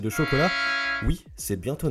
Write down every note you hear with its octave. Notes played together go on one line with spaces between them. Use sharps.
C#4 E4 F5